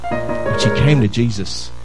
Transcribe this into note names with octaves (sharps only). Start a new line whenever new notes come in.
F5
A#2 D#5
A#2 D#5
G#3 C#5
A#4
G#3 C#5
A#4
C#3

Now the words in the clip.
But she came to Jesus.